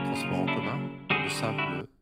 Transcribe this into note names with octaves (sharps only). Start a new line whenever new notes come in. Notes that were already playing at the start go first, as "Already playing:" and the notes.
Already playing: C#3 F#3 A#3 C#4
D#4 F4
D4 E4
D4 E4
D3 G3 C4 F#4 G#4
F#4 G#4
E4 F#4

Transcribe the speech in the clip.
transports en commun, dans le simple